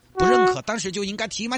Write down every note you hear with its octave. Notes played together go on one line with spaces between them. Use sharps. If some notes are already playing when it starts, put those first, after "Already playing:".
F#4